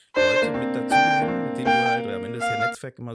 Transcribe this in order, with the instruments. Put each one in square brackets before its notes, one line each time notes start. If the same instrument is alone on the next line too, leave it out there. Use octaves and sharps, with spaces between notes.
[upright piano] D4 [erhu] C5
[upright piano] A#3
C4
[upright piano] D4 [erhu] G5
[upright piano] A#3
C4
[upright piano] A#3 [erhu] G5
[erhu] F5